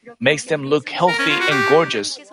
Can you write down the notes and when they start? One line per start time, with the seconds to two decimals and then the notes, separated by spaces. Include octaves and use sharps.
1.08 A#4
1.19 C#4
1.29 F4
1.40 F#4
1.51 G4